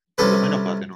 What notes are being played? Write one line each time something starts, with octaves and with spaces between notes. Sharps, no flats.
C3 G3 C#4 A4 B4